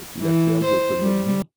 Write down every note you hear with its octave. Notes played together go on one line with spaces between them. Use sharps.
E3
C5
G3